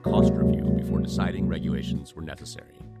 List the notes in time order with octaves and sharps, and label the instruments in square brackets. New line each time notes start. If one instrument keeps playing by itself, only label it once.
[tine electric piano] D2 C3 F#3 G#3 A#3